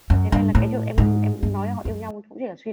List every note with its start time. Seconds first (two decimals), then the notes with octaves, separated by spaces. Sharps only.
0.10 F#2
0.32 G2
0.55 A2
0.98 G#2
1.43 G2
1.85 F#2